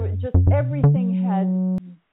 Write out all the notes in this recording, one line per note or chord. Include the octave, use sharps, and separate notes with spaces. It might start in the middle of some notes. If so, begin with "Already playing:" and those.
Already playing: F#2
F#2
G2
B2
C#3
D3
F#3